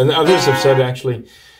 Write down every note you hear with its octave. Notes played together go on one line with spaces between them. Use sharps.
D4 E4 C5 F#5 G#5 A#5